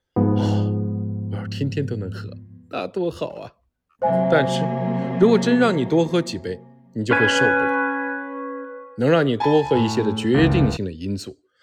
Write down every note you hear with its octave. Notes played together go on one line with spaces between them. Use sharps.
G#2 F3 B3
C3 F#3 A#3 C5 E5 G#5
C#4 B4 G#5
G#5 A5 B5
A2
F#1 C#2